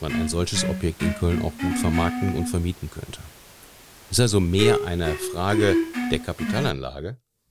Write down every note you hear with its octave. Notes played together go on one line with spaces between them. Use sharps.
A#3
F#3
G#3
A#3
C#4
B3
A#3
B3
G#4
F#4
E4
F#4
E4
B3
A#3
G#3
F#3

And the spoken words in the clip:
man ein solches Objekt in Köln auch gut vermarkten und vermieten könnte. Ist also mehr eine Frage der Kapitalanlage